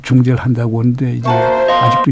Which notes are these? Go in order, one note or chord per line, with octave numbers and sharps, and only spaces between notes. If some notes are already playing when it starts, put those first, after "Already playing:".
A#3 F#4 A#4 C5 E5 A5 C#6
A#3 B3 D#5 F5 C6